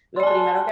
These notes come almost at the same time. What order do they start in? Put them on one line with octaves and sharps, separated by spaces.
C6 D5 G#5 A5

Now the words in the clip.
lo primero que